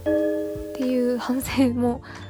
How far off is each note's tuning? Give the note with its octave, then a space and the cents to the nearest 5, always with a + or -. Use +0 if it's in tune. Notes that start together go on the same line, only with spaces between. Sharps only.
D#4 +20 G#4 +0 D5 +40